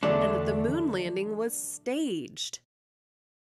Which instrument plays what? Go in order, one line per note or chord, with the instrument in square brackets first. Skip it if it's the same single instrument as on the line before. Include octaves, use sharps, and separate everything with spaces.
[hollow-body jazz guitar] E2 D3 F#3 A3 D4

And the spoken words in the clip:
and that the moon landing was staged.